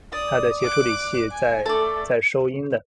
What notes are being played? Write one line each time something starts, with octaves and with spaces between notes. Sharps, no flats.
D5 D#6
D6 F#6
G#5
A3 A4 D5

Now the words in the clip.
它的协处理器在在收音的。